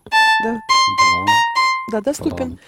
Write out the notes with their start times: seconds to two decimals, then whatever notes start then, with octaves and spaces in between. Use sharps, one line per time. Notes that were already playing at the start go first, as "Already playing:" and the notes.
0.12 A5
0.69 C6
0.98 C6
1.27 A#5
1.56 C6